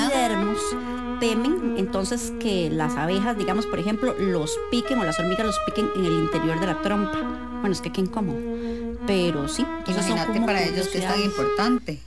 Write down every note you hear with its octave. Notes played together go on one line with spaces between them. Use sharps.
E4
G#4
B3
A#3
B3
A#3
B3
B3
G#4
G#4
A#4
G#4
E5
D#5
G#4
G#4
E4
D#4
D#4
B3
B3
A#3
B3
D#4
E4
E4
G4
G#4
G#4